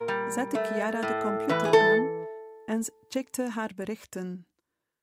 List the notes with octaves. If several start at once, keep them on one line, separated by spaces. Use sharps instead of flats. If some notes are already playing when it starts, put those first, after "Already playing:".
Already playing: A#2 A#4
G3
A3
A2
E3 B4
G#4
A4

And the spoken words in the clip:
zette Chiara de computer aan en checkte haar berichten.